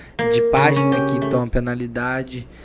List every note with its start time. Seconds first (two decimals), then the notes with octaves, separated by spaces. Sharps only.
0.19 A#3
0.57 C#3
0.76 C#4
0.92 G4
1.22 A3